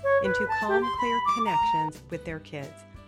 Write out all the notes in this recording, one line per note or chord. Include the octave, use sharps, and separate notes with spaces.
C#5
B4
A5
G4
C6
B5
D6
A#5